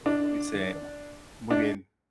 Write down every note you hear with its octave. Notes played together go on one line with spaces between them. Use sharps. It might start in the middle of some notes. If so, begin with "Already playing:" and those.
D4
D4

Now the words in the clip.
los- los- Dice- muy bien.